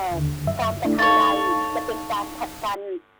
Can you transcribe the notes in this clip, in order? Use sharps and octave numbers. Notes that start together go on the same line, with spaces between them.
D#2 D3
F#2 E5
A3 D4 E4
D#4 A4 C#5 F5 A5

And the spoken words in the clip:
การจะทำใดจะเป็นการขัดกัน